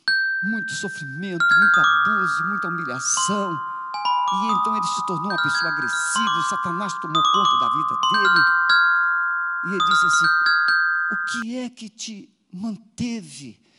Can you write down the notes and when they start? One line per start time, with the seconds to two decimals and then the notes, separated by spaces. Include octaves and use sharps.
0.08 G6
1.40 F6
1.51 F6 G#6
1.62 G6
1.74 D#6
1.84 D6
3.17 C6
3.94 G#5
4.05 B5
4.28 D6
4.49 D#6
5.30 G6
5.38 F6
5.55 G#6
5.60 G6
5.82 G6
5.93 F6
6.16 C6
6.27 D6
7.15 D#6
7.25 D6
7.34 C6
7.45 D6
8.03 C6
8.14 G6
8.25 F6
8.36 G6
8.47 G6
8.69 F6 G#6
9.80 D#6
9.91 F6
10.02 F6
10.13 F6
10.24 G6
10.46 F6 G#6
10.68 G6